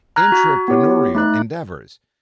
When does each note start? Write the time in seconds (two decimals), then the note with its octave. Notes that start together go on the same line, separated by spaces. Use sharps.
0.16 A#5 F6 F#6 G#6
0.32 F#4
0.68 B3 E4 G4 C#5
1.14 A3 D#4 F#6